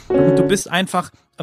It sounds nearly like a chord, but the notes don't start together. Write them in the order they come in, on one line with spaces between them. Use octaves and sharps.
F#4 C#4 D3